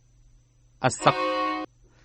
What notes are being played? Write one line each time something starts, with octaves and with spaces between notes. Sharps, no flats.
D#4 F#4 C5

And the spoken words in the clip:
As-Saq.